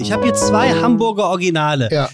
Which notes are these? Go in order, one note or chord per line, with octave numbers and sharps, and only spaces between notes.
G#2
B4
G#2 C#5
G#2 B4
E3 B4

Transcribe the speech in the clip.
Ich habe hier zwei Hamburger Originale Ja.